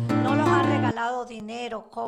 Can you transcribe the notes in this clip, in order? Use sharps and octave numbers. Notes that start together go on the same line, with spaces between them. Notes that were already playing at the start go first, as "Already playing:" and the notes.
Already playing: A#2
A2 D4
D4
A2 F4
D4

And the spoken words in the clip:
no los ha regalado dinero,